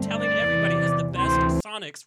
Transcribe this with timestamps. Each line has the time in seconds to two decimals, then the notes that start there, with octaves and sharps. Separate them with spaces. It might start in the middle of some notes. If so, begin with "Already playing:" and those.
Already playing: G2 D3 A3 C4
0.08 D5
0.44 E2 C3 E3
1.15 D2 C3 E3 A3 C4 C5